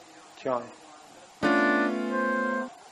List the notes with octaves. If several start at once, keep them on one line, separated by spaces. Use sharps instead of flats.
A3 B3 C#4 D4 F4
C5